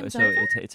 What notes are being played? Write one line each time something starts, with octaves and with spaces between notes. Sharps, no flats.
A#6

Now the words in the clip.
times so over? it's it's